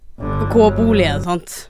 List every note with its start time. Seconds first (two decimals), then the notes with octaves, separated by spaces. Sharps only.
0.19 G1 D3
0.52 G1 F#3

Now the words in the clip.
på K-boligen, sant.